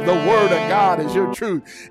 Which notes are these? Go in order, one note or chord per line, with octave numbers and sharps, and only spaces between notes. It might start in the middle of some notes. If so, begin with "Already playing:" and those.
Already playing: D3 F3 A3
B2 G3 B3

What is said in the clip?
The word of God is your truth.